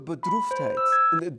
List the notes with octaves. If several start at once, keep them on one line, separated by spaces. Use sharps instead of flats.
B5
C5
E6
G#6